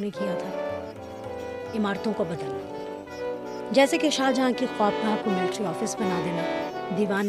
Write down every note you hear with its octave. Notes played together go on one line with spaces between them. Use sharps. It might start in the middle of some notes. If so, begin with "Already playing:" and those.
F#2 F#3 A3 D4 C5
D5
A2 G3 C4
B4
G2 E3 B3
A4
G2 F#3 B3 D4 G4
A4
B2 F#3 B3 D4 B4
A4
F#2 E3 G3 D4 B4
C5
F#2 D3 F#3 B3 D4 B4
A4
C3 G3 C4 F#4
F#4
E2 D3 F#3 B3 D4 F#4
E4
C3 E3 A3 F#4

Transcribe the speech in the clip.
نے کیا تھا۔ عمارتوں کو بدلنا، جیسے کہ شاہ جہاں کی خوابگاہ کو ملٹری آفس بنا دینا۔ دیوان